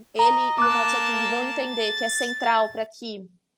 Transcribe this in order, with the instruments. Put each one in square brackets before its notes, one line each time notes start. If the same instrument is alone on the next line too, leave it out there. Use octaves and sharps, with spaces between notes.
[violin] D#5 [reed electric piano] A#5
[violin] A#3 A5 [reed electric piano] D6 F#6
[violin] A6